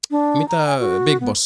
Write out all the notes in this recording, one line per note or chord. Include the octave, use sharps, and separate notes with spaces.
D4
A#5
G#5
F#4
B3